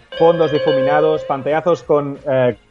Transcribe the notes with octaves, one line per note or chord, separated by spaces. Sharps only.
C5
C#5
C#5
C5
C5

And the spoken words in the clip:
fondos difuminados, pantallazos con, eh,